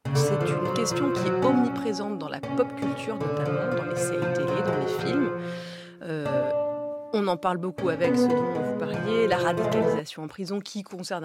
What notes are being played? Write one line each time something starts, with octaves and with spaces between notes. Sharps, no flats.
C#3
D3
F3
F#3
F3
F#3
C#4
C#4
C#4
D3
F3
F3
F3
F3
F#3
G#3
F#3
F3
D4
C#4
B3
B3
G#3
F3
F3
A3
G#3
A3
B3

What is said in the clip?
c'est une question qui est omniprésente dans la pop culture notamment, dans les séries télé, dans les films. Euh, on en parle beaucoup avec ce dont vous parliez, la radicalisation en prison qui concerne